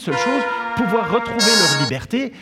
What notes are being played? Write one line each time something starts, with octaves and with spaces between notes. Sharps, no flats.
F4 A#4 B4
A#3
D#3 G#3 A#4 C#5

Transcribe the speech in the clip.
seule chose pouvoir retrouver leur liberté,